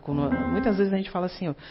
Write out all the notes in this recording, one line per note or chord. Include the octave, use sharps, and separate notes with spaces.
E2
C4